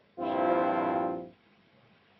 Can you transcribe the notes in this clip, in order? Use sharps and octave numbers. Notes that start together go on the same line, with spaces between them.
A#1 G2 F3 C4 E4 F4